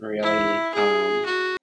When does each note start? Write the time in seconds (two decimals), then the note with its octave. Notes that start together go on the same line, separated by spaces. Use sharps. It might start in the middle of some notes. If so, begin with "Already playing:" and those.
0.22 E4
0.74 G#4
1.25 F#4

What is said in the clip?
really um,